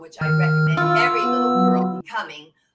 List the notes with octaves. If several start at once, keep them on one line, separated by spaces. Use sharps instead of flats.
D#3 F6
F4 E6
B3
F#3